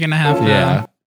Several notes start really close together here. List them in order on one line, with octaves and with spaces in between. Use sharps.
A4 C#4 F4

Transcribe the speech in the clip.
gonna have to. yeah.